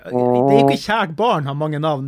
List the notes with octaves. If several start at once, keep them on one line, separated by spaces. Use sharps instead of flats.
B2
C#3